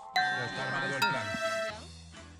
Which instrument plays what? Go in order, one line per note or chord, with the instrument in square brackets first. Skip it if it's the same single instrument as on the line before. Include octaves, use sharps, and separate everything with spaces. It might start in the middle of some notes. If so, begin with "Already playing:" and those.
[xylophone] F#5 [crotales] G6 A6 A#6
[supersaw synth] E5 [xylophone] A#5 F6 E7 [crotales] A6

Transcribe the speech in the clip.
Ya está armado el plan. ¿Ya?